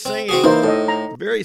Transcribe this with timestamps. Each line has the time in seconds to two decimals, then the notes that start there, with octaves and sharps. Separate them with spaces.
0.05 C4
0.29 C4 F#4 G#4
0.44 E3 A#3 D#4 E4 C5
0.64 A2 A4 D#5
0.88 A#5